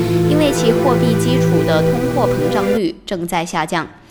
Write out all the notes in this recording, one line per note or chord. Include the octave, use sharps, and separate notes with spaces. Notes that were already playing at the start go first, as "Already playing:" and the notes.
Already playing: A2 E3 F4 A4
G4 B4
A2 E3
B2 G4 B4
D5 F5